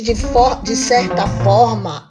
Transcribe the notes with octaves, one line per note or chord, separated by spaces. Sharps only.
C#4
C4
C#4
C#4
C4
A3
F#3
D#3
F3
A2
A#2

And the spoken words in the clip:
de, for, de certa forma